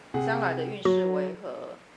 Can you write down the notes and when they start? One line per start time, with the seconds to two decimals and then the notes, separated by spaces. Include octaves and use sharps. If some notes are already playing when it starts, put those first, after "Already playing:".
0.14 C3 G#4 F#5
0.85 F#3 F#4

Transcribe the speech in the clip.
将来的运势为何？